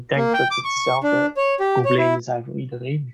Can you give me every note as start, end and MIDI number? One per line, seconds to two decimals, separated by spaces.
0.16 0.33 58
0.33 0.48 79
0.51 0.60 86
0.64 0.97 85
1.04 1.26 62
1.37 1.54 73
1.60 1.79 67
1.85 1.94 73
1.98 2.14 64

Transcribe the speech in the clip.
Ik denk dat het dezelfde problemen zijn voor iedereen.